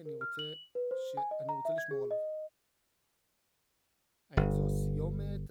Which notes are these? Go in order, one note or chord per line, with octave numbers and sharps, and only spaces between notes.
A#4
F6
F#7
B4
C5
G#5
D#5
A#5
E5
G#6
G#4
D#5
G1